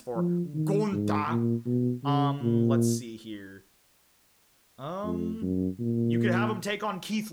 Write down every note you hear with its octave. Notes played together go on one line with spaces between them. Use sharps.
F3
D#3
G#2
A#2
B2
C#3
A#2
F2
F#2
A#2